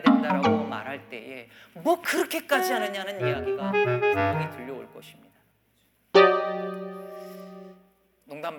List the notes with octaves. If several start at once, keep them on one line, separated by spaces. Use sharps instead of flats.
G#3 A#3 C4 C#4
F#3
G#2 A3 A#4 G5 C#6 C#7
F#4
B2
E2
G4
G3
G#4
B2
G#4
G2
D#3
F#3 G4 D5 D#5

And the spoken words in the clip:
된다라고 말할 때에 뭐 그렇게까지 하느냐는 이야기가 분명히 들려올 것입니다. 농담